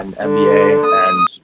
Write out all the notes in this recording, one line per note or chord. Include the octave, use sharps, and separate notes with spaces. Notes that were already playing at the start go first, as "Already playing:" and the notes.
D3
D#6